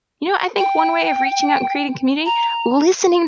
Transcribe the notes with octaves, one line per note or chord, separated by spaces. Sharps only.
G5
A#5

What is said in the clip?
You know, I think one way of reaching out and creating community, listening